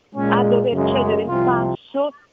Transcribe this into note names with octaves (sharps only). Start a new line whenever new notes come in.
A#2 G#3 C#4
F#2 C#3 G#3
C2 C3 F3 F4